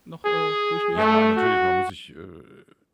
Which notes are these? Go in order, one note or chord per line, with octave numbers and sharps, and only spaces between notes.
G#4
A3
F#4